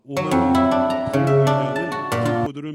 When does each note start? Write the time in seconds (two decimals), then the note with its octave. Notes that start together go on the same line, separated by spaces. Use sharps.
0.17 F#3
0.31 F2
0.55 E4
0.71 D4
0.90 A#5
1.13 C#3
1.27 E5
1.47 D4
1.76 A5
1.92 F#4
2.12 A#2
2.25 F4